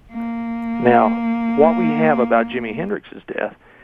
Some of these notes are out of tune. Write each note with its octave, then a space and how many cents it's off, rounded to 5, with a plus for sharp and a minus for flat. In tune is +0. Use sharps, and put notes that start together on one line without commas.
A#3 -10